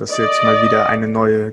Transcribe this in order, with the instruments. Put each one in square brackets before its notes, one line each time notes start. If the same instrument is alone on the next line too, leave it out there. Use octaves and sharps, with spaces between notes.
[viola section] D5 [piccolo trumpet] D#5